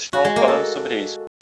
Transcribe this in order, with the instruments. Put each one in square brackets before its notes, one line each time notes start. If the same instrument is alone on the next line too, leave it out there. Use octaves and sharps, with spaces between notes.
[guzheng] F#4
G#3
A#3
A4